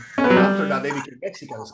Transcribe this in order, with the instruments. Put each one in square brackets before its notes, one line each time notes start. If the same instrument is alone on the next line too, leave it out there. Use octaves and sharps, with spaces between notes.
[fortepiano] C#4
B3
F#3
G3